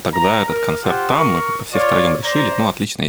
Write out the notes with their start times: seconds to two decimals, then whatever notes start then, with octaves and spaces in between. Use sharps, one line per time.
0.14 A#5
0.48 A#4
0.83 F4 G4 C5 F#5
1.16 A#4 C#6
1.72 F4 C#5 D5
2.24 C5 D5 A#5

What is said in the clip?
тогда этот концерт там, мы как-то все втроем решили, ну, отличная